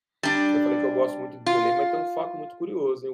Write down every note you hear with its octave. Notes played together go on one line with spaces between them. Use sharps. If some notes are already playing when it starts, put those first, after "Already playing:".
G3 D4
F4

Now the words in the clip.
eu falei que eu gosto muito de delay, mas tem um fato muito curioso, hein?